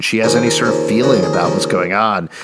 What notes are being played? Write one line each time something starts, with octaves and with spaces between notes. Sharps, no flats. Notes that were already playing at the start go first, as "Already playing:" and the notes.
D#2 C#3 F3 A#3 C#4 A#4
C5
A#4
D#2 C#3 F3 A#3 C#4
D#2 C#3 F3 A#3 C#4 F#4
F4
G#4
A#4
D#2 C#3 F3 A#3 C#4